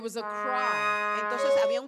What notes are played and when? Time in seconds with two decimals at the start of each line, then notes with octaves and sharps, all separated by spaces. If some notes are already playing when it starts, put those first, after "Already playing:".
0.20 G#3
0.59 D#6
1.36 C#5